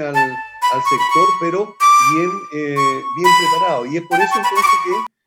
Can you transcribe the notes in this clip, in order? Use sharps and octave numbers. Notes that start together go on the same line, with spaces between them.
A5
B5
C#6
B5
C#6
D6
C#6
B5
G5
A5
C#6
B5
C#6
D6
C#6
B5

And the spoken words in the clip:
al, al, sector, pero bien, bien preparados. Y es por eso entonces que